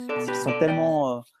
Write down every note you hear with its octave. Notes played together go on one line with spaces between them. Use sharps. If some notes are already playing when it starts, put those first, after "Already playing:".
Already playing: B3
A4 D5
B2
G4 B4
B2
A4 D5
B2 D5 G5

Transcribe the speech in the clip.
C'est qu'ils sont tellement, euh,